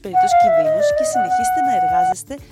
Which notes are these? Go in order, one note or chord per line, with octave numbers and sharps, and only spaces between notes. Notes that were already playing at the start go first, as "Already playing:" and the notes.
F#5
F5
E5
D#5
D5
D#5
F#5
F#5